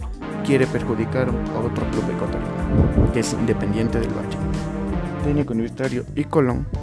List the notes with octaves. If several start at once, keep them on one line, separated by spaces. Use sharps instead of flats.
F#2 D#3 G#3
C3 F3 A3 D4
A1 G2 D#3 G3
F#2 D3 F3